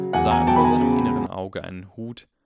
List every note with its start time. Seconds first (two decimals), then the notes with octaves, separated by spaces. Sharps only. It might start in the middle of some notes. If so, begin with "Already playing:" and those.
Already playing: C#3 F#3
0.13 E2 F#5 G#5
0.31 G#5 A#5
0.47 F#3 G5 A5
0.56 B5
0.64 G#5 A#5
0.81 C#3